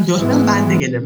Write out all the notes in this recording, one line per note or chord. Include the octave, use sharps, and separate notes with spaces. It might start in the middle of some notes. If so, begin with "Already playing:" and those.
G#2 E3 G#3 B3